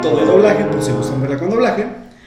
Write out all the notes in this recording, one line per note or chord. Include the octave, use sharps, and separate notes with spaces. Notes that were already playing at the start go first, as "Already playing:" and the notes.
Already playing: B2 G#3 F4
A#2
G#2 C4
A2
G#2 D3
D#2
B3